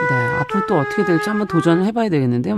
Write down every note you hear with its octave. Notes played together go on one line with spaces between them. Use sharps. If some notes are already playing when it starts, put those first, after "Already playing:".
Already playing: B4
A4
A4
G#4
G4
G#4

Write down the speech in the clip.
네, 앞으로 또 어떻게 될지 한번 도전을 해봐야 되겠는데요.